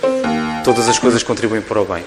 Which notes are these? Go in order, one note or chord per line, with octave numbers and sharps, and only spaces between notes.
C4
D#2
G5
A5
B2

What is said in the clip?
Todas as coisas contribuem para o bem.